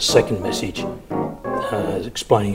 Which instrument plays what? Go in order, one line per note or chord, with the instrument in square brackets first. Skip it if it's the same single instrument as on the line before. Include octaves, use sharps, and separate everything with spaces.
[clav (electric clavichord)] G#2 E3 A3 C4 D#4 D5
A2 F#3 A#3 D#4
E2 B2 G3
G#2 D#3 F#3 A#3 C#4
B2 G#3 C4 C#5
C5
C#5
G#2 E3 A3